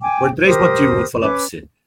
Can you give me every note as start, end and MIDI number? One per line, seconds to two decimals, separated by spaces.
0.01 0.28 79
0.01 0.28 80
0.01 0.28 86
0.46 1.04 67
0.46 1.04 70
0.46 1.04 72
0.46 1.04 87
1.21 1.43 61
1.21 1.43 71
1.21 1.43 86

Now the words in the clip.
Por três motivos, vou falar para você.